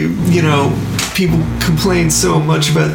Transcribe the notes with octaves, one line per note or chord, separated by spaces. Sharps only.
G#2 C3 F3
B1 A#2
D3